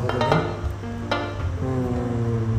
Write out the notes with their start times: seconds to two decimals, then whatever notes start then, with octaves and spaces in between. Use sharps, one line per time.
0.09 F4
0.21 D#4
0.32 D4 F4
1.11 D4 F4